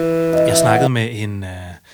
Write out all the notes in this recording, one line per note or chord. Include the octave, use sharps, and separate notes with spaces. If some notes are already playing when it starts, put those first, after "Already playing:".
Already playing: E3
D#5
E5
E3 F#5